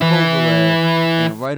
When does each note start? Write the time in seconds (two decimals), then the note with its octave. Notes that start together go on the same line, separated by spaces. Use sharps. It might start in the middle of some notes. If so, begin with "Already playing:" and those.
0.01 E3 E4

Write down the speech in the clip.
Kovalev, and right